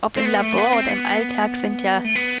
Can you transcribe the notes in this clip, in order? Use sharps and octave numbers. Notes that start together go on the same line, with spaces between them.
C4
B3
A3
B3
C4
B3
A3
B3